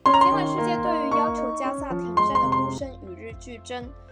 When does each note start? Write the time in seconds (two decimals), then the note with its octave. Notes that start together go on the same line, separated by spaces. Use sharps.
0.06 C#4 C6
0.14 A#5
0.21 C6
0.32 D#3
0.58 A#3
0.84 D#4
1.11 A#3 C#6
1.38 D#4
1.65 C#4
1.90 F3
2.17 G#3 C6
2.35 C6
2.43 C3
2.52 C6